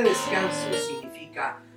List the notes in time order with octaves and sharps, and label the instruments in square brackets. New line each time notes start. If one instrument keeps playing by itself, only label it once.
[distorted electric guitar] D#2 [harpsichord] C4
[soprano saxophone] D4
[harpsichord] A#4 A#5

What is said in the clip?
de descanso, significa